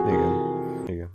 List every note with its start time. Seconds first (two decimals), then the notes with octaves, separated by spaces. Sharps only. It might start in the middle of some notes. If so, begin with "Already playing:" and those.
Already playing: F2 F#4 G#4
0.11 C3 E3 G#4 A#4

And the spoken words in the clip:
Igen. Igen.